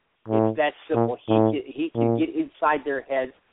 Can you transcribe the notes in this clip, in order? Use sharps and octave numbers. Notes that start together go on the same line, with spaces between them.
A2
A#2
A2
A#2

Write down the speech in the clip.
It's that simple. He can he can get inside their heads